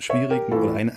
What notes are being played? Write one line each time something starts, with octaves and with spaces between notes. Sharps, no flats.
C#5 E5
G4 A#4
A2 E3 F4 A4